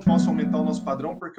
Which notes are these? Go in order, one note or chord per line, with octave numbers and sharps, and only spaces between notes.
F#3 G#3 A3 B3